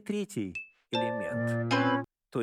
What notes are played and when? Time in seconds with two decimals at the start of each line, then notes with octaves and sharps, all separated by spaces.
0.55 E7
0.94 C5 D5 A5
1.32 A#2
1.71 C4 C#4 B4 G#5 C6